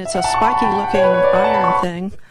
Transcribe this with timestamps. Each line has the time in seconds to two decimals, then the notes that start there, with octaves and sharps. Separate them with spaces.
0.05 E5
0.14 F#5
0.24 A5
0.34 C#6
0.44 B5
0.54 A5
0.64 G5
0.74 G5
0.84 F#5
0.94 C#5
1.04 B4
1.14 C#5
1.24 D5
1.34 F#5
1.44 A5
1.54 B5
1.64 C#6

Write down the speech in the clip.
it's a spiky looking iron thing.